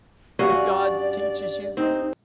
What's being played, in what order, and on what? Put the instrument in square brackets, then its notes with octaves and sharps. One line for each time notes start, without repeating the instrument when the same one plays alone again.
[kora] G2 C#4 F#4 [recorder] D5
[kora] C4 [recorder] D#4